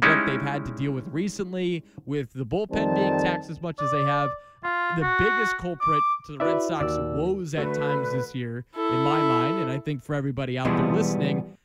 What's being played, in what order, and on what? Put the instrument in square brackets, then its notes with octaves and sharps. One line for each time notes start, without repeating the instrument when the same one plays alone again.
[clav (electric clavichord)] G3 G#3 C#4 D#4 E4
[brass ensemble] F2 D#3 G3 C4 A5
[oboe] D5
F4
F#4
D6
[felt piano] E4 F#4 [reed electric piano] B4 D5 E5
[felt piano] D#2 F#4 [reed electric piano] D5 E6
[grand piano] D3 A3 F#4 [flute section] B4
[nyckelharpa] E4 A4
[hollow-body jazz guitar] B2 E3 F3 G3 G#3 B3